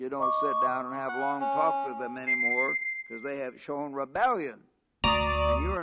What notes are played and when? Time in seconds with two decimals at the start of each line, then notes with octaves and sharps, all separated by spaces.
0.20 D#5 C#6 D6
1.08 F#5
1.40 C#4
2.27 C7
5.04 D2 D5 A#5 C#6 D#6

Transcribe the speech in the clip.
you don't sit down and have long talk with them anymore because they have shown rebellion. And you are